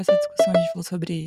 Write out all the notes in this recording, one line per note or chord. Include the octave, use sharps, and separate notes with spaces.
D5
E5
E5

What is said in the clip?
essa discussão. A gente falou sobre